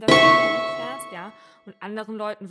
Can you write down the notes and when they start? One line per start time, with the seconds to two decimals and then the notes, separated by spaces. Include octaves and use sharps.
0.08 E5 C#6